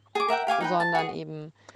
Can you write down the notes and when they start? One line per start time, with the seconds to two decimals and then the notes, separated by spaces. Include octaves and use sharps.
0.15 G#4 D6
0.28 A#4 E5 F#5 G5
0.47 G4 F5 G#5 D6
0.61 D#4 B4 G5
0.80 A5
0.95 F#4 G#4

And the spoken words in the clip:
sondern eben